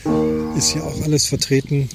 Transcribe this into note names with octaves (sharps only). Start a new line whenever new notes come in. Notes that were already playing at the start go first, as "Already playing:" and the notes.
D#2 D#3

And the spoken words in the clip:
ist hier auch alles vertreten.